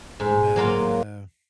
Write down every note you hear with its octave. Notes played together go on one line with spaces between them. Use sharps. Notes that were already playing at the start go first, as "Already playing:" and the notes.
G#2
F#3 A#3 F4